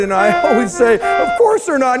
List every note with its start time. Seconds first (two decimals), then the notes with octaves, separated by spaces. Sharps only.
0.17 F4 F5
0.45 G4
0.73 F4
1.02 G4 F5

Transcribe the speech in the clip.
And I always say, Of course they're not.